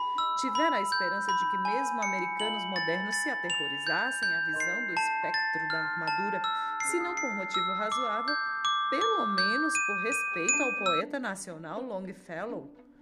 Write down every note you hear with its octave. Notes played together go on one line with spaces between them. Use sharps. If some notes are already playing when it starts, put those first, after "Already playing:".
Already playing: B5
E6
B5
G6
B5
G#5
C#7
F#7
A6
A6
F7
G6
G6
C7
A5
A6
F6
A5
E6
C7
C7
E6
D6
G6
D6
D6
G6
D#7
D#7
D#7
E6